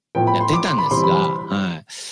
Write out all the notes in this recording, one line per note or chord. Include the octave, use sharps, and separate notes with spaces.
A2 F3 B3 G5
B5
C6
D6
C6
B5
C3 E3 G3 C4 C6
B5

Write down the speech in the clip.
やっていたんですが、はい。